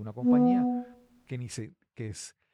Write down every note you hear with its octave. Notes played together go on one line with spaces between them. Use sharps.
B3